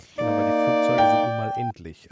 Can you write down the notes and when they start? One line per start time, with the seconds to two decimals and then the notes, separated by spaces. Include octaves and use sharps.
0.19 A#3 D#4 D5
0.98 G5